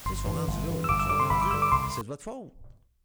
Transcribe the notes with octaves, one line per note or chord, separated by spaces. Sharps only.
G1 C6
G2 E3
G1
G2 E3
E6
G1 D6
E6
G2 D3 D6
C6
G1 B5
D6
G2 D3 E6
D6
C2 C6